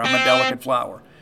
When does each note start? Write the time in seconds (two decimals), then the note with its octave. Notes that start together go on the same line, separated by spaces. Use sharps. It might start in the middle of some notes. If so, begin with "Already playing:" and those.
0.05 C4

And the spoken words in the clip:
I'm a delicate flower.